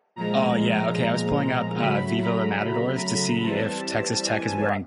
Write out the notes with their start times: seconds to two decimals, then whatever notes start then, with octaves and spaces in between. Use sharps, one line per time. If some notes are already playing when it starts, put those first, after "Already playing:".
0.16 A#2 F3 G#3 A#5
0.98 A#5
1.79 C#3 F#3 A3 B5
2.20 A#5
3.43 E3 G3 C4 A5
4.26 G#5